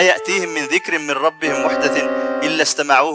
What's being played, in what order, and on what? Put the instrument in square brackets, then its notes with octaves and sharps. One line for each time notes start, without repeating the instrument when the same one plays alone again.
[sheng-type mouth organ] A4
A5
C4 C#4 F#4 G4 D#5